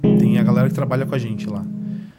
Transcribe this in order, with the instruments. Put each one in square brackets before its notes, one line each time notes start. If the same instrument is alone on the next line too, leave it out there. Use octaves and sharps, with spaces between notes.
[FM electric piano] C3 D#3 F3 G#3